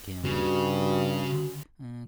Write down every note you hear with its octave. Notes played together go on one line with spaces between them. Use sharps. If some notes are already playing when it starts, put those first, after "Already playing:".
G2 C#3 F#4